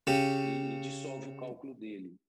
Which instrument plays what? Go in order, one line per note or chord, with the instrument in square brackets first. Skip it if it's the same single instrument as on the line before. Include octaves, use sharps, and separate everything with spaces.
[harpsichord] C#3 G4